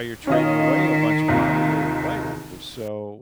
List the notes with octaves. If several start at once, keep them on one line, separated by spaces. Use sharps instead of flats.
D#3 C#4 F4 D#5
D#2 C3 F4